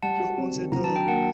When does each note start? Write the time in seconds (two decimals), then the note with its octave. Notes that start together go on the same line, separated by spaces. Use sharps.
0.02 G3 F#5 A5
0.20 F#4
0.38 C4
0.55 D#3
0.72 F#3 A#5
0.84 A5
0.90 D4
0.96 G5
1.07 A#3 F#5 A5